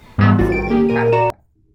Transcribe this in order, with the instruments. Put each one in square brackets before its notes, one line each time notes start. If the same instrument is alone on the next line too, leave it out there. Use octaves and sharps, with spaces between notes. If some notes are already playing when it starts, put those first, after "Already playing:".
[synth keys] G#2 E3 G3 B3
A1 G3 F4 F#4 A6
D#3 G5 D7
A#3 G4 G#4
A#2 A#4 D#7
F#4 D5 A#5 E7